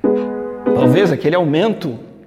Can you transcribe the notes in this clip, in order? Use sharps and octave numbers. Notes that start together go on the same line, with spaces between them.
G#3 B3
G#3 B3
B3 D#4